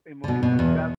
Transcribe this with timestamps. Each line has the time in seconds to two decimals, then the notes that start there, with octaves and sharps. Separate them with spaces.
0.24 D3
0.28 B2
0.43 B2
0.59 E2